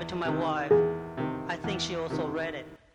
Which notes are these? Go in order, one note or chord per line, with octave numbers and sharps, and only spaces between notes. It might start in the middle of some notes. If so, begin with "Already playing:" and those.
Already playing: E2
C3 D#3
E2 G#4
C3 D#3
E2
C3 D#3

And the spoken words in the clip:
it to my wife. I think she also read it.